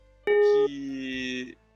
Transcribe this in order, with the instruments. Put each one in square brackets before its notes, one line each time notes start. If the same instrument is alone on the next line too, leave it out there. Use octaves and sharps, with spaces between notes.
[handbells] G#4